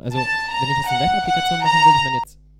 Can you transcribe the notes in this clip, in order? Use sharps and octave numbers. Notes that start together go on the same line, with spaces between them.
A5
A#5
F#5
F#5
A#5